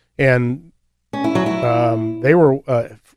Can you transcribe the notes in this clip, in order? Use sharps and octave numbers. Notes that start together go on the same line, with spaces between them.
C#4
E4
F#3
E4